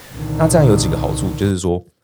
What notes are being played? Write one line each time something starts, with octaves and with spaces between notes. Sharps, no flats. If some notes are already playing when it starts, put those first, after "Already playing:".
C2 A#2 D3 D#3